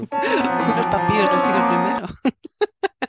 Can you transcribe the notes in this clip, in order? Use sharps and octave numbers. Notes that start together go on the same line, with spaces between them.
C#4 A5
C4 A#5
B3
F3
E3
F3 A5
G#5
F#3 G5
G#5
F3 A#5
D6
D4 C#6
C#4 D6
C4
B3 C#6
A#3 C6
D6
D#6